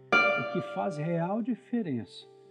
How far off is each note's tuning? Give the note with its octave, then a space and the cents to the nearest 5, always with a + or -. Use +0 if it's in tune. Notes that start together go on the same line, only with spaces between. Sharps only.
D5 +0 F5 +0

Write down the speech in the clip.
O que faz real diferença